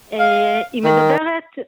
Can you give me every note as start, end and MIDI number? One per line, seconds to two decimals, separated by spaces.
0.20 0.64 77
0.84 1.16 51